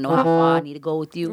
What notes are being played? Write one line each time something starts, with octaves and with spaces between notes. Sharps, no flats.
E3
C4
E3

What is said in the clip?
know how far I need to go with you.